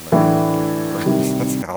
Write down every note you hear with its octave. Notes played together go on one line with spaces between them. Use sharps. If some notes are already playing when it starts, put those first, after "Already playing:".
A2 E3 A3 D4
C3 D#3 G3